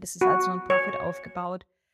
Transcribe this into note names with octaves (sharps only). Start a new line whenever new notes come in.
F#4
C#5